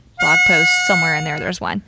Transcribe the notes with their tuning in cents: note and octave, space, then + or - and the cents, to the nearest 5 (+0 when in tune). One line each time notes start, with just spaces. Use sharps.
F#5 -35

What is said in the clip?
blog post somewhere in there. There's one.